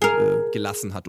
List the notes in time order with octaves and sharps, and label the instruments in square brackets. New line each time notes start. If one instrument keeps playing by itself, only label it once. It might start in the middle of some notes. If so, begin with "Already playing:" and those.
[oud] G#4 A#4